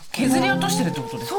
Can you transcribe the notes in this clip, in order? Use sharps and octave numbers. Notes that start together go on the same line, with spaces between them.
C#3 C4
F3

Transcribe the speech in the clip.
削り落としてるってことですか？